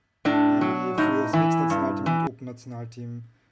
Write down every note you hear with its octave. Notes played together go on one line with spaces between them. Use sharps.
A2 D4
F#3
A2 D#4
E3 E4
G2
E3